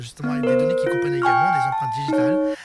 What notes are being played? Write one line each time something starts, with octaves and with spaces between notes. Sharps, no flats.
B3
A#4 C5
F4
G5 G#5 C#6 F6
A5
D#4 C#5